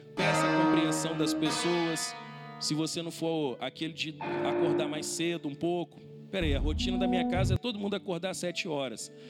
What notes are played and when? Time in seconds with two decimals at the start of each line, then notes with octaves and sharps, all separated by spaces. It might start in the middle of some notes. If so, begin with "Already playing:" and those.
0.17 D#2 D#3 C4
1.45 A#3 B3
4.21 G#2 D4 F4 F5 A5
6.41 D#1 F#2
6.58 A3
6.76 B3
7.35 F2 B2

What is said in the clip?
Peça a compreensão das pessoas. Se você não for aquele de acordar mais cedo um pouco, Peraí, a rotina da minha casa é todo mundo acordar às sete horas.